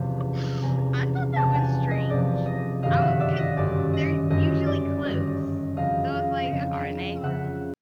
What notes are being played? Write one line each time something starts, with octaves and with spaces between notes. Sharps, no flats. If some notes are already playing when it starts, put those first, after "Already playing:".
Already playing: F#1 E2 C3 F3
F#1 E2 C3 F3 G#5 A#5
F#1 E2 C3 F3 G5 A5
F#5 G#5
D#5
F#1 E2 C3 F3 D5
D#5
G1 F#2 D#3 G3 D#5 F5
E5 F#5
D5 E5
D#5
G1 F#2 D#3 G3 D5
D#5
G1 F#2 D#3 G3 D#5
D5
G1 F#2 D#3 G3 D#5
F2 C#3 F3 D#5 F5
D#5 F5
F2 C#3 F3
F2 C#3 F3 E5 F#5